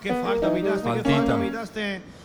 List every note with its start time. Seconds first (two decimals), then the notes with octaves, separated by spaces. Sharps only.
0.09 B3
0.25 A#3
0.42 E3 D#4
0.62 G3
0.83 A#3
1.05 A#3 C#4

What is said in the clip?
Qué falta pitaste, qué falta pitaste.